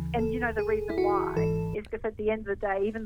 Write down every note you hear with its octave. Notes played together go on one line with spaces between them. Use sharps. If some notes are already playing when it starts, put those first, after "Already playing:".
Already playing: D2 C#3 E3
A4
G#4
E4
F#4
G#1 G#2 E3 A4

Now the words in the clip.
And you know, the reason why is because at the end of the day, even